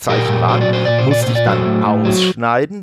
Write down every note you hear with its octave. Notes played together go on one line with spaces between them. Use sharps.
A#2 G4 A#4
A#2
F#3 C5
D5
A#2
C5
A#2 D5
C5
A#2 D5
A#2 C5
D5
F#3 A4 C5
A2
A2
F#3